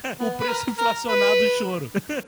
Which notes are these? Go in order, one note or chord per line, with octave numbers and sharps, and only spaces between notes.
B3
B4
A#4
A#4
B4